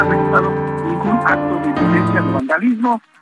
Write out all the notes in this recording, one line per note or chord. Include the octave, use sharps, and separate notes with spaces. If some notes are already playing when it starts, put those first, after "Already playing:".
Already playing: F2 D3 G3 A4
F4
D4
A2 F3 D#4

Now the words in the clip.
ha registrado ningún acto de violencia, de vandalismo.